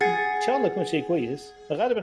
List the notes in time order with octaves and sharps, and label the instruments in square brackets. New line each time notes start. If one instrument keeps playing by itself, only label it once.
[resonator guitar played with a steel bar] G#4 [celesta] F#5 A6 C#7